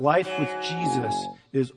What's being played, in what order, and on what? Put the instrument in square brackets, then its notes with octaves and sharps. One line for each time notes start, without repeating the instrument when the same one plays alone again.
[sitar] G#2 F#3
[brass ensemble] F#1 G#5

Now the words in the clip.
life with Jesus is